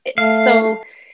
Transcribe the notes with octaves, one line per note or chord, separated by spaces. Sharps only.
A3 F5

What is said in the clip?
so